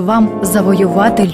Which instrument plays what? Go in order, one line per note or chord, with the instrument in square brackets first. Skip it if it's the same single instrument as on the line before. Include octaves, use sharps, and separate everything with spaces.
[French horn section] G2 D3 F3 G#3 A3
F#2 C#3 E3 G3 A#3